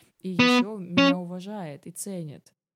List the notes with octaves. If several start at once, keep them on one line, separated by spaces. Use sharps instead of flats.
B3
C#4